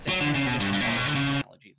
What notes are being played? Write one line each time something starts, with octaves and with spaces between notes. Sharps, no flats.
F#3
D3
C#3
B2
G2
G2
B2
A#2
B2
D3
C#3